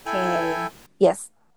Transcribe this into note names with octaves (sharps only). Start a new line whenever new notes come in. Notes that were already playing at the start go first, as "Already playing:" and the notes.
E4 A4 G5 G#5